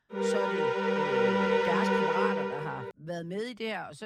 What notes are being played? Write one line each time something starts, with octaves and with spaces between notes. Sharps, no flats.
G3 A#4 B4